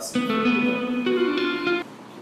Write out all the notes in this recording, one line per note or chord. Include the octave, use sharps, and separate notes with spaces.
B3
A3
B3
F#4
F4
D4
F4
F4